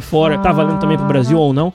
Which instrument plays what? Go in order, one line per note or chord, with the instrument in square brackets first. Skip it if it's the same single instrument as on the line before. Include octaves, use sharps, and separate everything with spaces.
[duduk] G3
A3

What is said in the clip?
fora tá valendo também para o Brasil ou não.